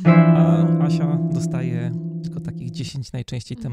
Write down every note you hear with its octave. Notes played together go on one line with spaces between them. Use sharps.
E3 F3 D4 E4 C5 E5